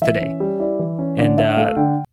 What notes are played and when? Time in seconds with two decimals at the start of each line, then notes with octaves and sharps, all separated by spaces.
0.02 E3 E5
0.21 C#4
0.40 G3
0.60 E4 D5
0.79 E3
0.99 C#4
1.18 D3 D5
1.38 D4 E5
1.57 A3 F5
1.77 D3 G5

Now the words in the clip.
today. And uh,